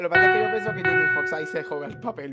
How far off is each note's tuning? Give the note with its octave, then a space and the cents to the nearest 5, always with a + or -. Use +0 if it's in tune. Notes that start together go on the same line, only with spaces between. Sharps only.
F#4 +5
F#4 +0